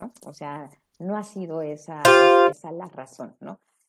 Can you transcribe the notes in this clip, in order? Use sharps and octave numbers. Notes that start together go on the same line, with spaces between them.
F4 G4 C5